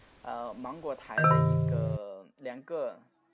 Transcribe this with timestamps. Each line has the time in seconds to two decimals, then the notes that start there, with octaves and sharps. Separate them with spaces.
1.18 D#3
1.24 C3
1.31 G2